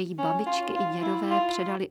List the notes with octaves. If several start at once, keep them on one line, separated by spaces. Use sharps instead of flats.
C#4
F4
F4
E4
F4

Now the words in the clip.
jí babičky i dědové předali